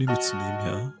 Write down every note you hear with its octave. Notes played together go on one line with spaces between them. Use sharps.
F#4 D#5 A5 F6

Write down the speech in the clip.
die mitzunehmen, ja.